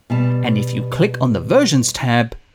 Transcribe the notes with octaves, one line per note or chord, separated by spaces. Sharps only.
B2 G3 A5